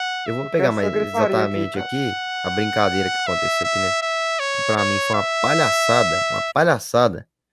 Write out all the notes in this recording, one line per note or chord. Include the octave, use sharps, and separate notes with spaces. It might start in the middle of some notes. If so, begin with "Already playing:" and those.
Already playing: F#5
E5
F#5
E5
E5
E5
C#5
C#5
E5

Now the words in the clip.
Eu vou Eu pegar mais aqui, exatamente cara. aqui, a brincadeira que aconteceu aqui, né? Que pra mim foi uma palhaçada, uma palhaçada.